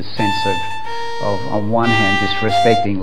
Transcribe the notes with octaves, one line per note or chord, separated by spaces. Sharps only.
A5
A#4
G4
F5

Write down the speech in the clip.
the, sense of, of, on one hand, disrespecting